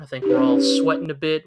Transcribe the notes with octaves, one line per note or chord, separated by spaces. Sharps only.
C#4 D#4 G4 B4 C#5